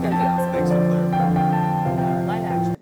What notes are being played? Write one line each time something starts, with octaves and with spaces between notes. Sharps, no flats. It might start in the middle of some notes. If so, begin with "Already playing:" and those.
Already playing: F2 F3 G5
A5
G5
C5
F2 D3 F3 C5
D5
G5
F2 D3 F3 F5
G5
A5
F2 C3 F3 F5
G5
F5
A2 F3 G5